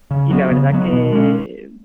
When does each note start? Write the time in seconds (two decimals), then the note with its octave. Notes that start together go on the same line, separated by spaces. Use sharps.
0.11 C#3
0.30 F#3 B3
0.51 C#3
0.72 F#3 B3
0.93 B2
1.13 G#3 C#4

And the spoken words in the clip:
Y la verdad que